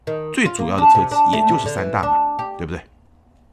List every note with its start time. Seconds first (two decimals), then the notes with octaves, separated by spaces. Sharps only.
0.07 D#3
0.46 F4
0.59 A#3
0.78 D4
0.95 C3
1.11 D4
1.33 A3
1.49 C3
1.66 D3
1.78 E3
2.03 D4
2.39 G4